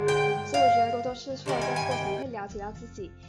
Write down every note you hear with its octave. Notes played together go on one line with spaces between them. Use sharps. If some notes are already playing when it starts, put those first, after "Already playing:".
Already playing: D3 G#3
G5
F5
C3 D#3 G3
G#5
G#5
G5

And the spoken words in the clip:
所以我觉得多多试错这个过程会了解到自己，